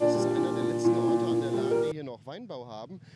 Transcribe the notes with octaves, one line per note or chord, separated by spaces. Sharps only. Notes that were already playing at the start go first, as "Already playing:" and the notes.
Already playing: A#2 D4 D5
G3
A#2
A#2
A#2
A#2
A#2
G3
A#4